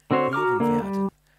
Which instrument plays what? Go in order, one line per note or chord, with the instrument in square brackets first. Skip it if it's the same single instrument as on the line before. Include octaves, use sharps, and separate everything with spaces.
[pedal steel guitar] D3 C4 F#4 C5 C#5
F#4 A#5 D6 F6
D3 A#3
G3